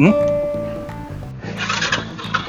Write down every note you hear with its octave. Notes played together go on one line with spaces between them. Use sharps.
D4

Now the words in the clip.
ん？よ